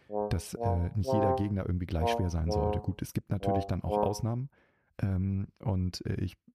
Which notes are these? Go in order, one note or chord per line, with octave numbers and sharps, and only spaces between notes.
G#2
A#2
C3
A#2
G#2
G2
G#2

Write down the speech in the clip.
dass äh, nicht jeder Gegner irgendwie gleich schwer sein sollte. Gut, es gibt natürlich dann auch Ausnahmen ähm, und äh, ich